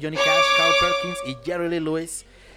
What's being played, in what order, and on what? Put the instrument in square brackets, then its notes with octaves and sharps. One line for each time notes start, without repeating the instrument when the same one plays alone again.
[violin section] C#5 D6